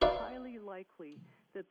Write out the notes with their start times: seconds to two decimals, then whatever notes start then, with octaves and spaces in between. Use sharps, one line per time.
0.02 D#4 F#4 B4 D5 E5 F5